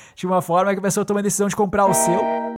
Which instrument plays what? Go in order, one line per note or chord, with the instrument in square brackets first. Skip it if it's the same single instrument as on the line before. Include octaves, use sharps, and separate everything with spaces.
[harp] A#3 E4 G4 [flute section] A#4 D#5 E5 [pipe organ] G5 [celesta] A#5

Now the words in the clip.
De uma forma que a pessoa toma a decisão de comprar o seu.